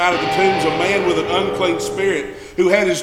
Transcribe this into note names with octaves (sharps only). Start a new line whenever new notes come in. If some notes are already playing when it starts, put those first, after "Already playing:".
D4 G#4 B4 D#5 G5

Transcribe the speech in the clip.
out of the tombs a man with an unclean spirit, who had his